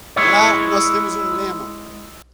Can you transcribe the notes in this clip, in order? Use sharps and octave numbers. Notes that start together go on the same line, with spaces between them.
G#3 E4 C#5